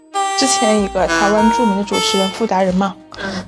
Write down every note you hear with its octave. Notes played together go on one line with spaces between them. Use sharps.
G4
E3
A#4
A4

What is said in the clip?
之前一个台湾著名的主持人傅达人嘛，嗯。